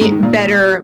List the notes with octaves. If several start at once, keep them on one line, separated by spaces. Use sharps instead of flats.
G#2
D#3
A#2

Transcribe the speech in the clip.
better,